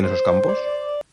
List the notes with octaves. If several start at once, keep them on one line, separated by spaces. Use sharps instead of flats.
C5
D5